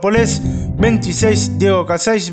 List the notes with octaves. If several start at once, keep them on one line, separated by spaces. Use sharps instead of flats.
E2 D3 G3 C4
F1 D2 C3 F#3
B1 E2 C#3 G3
A#2
G2 G3 B3